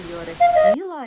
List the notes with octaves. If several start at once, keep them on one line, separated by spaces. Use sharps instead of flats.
F5
D#5